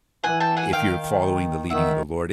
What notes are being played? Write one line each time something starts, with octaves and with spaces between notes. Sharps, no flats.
E3 F#5 G#5
G5 A5
F#5 G#5
D#3 F5 G5
D#3 E5 F#5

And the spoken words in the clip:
if you're following the leading of the Lord.